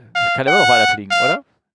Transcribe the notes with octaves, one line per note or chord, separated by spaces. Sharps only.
F5
F#5
F5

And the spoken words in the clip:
kann er immer noch weiterfliegen, oder?